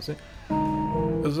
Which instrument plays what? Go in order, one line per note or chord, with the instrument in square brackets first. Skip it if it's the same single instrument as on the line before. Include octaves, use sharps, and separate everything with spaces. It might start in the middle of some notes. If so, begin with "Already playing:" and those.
[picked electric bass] B1 D3 G#3 [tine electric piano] D#4 [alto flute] A#5
[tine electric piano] A1 [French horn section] E3 A#4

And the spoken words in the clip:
sí. Eso